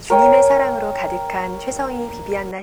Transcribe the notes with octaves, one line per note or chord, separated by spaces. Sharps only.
A#4 C#5 G5 G#5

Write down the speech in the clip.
주님의 사랑으로 가득한 최성희 비비안나